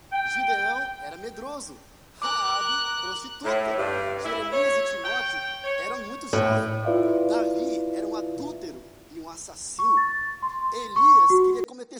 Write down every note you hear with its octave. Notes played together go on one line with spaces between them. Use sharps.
G5
A#4 D6 F#6
A2
G2
E4
C#5
G5
C#5
A2
E4 F4 B4 D5 E5 F5
C#6
A6
C6
C#6
F#4